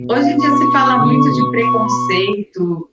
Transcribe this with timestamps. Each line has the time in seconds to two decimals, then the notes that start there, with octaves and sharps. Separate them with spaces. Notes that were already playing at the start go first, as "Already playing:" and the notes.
Already playing: B2
0.09 F5
0.39 C#6
1.00 D3
1.30 B2
1.61 C#6
1.85 B5
1.91 C#6